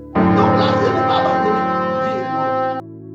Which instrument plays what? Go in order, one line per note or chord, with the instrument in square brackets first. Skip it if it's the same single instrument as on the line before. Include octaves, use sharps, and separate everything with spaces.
[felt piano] F#2 A2 D3 [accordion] C4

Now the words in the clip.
Donc là, je n'ai pas abandonné. Je dis non.